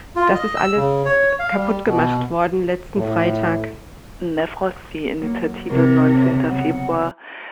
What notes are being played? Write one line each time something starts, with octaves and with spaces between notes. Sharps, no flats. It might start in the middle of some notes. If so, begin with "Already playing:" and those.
F4
D#5
E6
C#3
C#5
F5
G3
B2
A2
F#3 A#3
C3 A#4
C#3 C4
C#3 F#3 B3 F#5